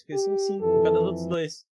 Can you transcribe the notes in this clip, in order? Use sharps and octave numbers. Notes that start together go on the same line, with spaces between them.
G4
F2 E3 A4